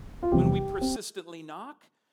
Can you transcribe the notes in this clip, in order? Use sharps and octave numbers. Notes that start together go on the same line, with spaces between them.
F4
F1 E2 C3 G3 C4 G4
C4